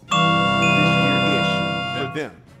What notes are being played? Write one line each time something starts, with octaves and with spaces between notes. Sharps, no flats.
G1 C3 E3 G3 F5 C#6 D6 E7
D#7